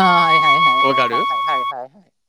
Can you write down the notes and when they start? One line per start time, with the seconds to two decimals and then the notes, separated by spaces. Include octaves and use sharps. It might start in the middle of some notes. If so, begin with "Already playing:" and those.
Already playing: C#6
1.12 C#6